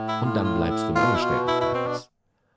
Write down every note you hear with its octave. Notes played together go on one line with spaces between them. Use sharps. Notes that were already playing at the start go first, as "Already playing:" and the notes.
Already playing: A2
E4
F4
F4
E4
B2 F4
E4
F4
E4
E4
C4
D4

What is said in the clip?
und dann bleibst du im Angestelltenverhältnis.